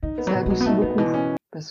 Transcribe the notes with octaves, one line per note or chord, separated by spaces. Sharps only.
D#3 D#4
B3
F#3
B2
A3
F#3 G#3
B3
A3 D#4
A3 B3
A2
B2 E3
C#4